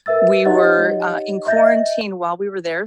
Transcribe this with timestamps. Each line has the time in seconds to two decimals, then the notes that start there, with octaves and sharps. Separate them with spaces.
0.06 A#4 B4 E5 E6 A6
0.45 D#4 G4 C#5 D#5 F#5 A6
1.46 D#5 E5 G6 A6 A#6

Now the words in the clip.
we were mm. uh, in quarantine while we were there.